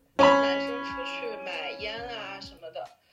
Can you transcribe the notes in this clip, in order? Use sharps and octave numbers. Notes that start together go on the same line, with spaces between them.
C#4 B5